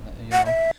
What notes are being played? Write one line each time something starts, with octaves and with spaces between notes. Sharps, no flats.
F#5
E5